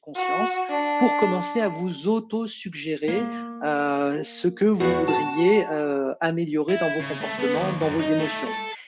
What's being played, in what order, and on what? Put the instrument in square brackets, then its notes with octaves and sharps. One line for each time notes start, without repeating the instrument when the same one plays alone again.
[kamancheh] F#4
D4
[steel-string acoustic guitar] A#3
[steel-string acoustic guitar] E2 [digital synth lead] F#4
[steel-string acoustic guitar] A5
[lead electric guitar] E4
C#3
A3
B3
D#2
F#2
D#4
A3
A4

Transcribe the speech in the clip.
conscience pour commencer à vous auto-suggérer euh, ce que vous voudriez améliorer dans vos comportements, dans vos émotions.